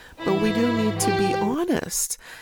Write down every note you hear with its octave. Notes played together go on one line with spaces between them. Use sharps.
G#2 E3 E4
G4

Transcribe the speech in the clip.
but we do need to be honest,